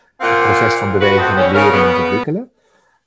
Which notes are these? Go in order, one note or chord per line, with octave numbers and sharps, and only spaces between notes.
A#2 C4 F4 A#4 F5 F#5
F#4 B4
F2 A3 C4 D#5 F#5
D3 C#4
C#3 A#4
B3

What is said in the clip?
het proces van bewegen en het leren en het ontwikkelen.